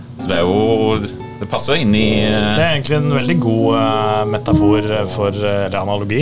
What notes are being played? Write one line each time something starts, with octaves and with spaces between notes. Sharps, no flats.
C3 A#3 C4 C#4 F#4
A4
D2 D3 A#3 G#4
B3
C#4
G#4
D#4
F#2